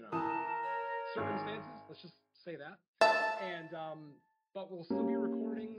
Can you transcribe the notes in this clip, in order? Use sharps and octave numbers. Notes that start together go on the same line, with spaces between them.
E3 A#4 A5 D#6
C#5
G#1 G#4
E5 A5
A#3 C#4 G4